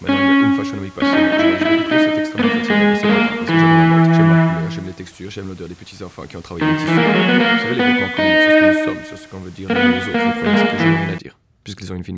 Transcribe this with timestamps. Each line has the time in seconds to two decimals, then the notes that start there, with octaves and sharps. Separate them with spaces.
0.09 C#4
1.02 C#4
1.13 D#4
1.32 D#4
1.39 E4
1.61 D#4
1.65 E4
1.91 D#4
2.39 B3
2.44 A#3
2.70 G#3
3.04 G#3
3.09 A#3
3.49 E3
6.61 D#3
6.88 E3
6.97 A#3
7.06 G#3
7.15 F#3
7.29 B3
7.40 A#3
7.79 B3
8.19 D#4
9.70 A#3
9.76 B3
10.14 A#3
10.46 G#3
10.54 A#3
10.80 E3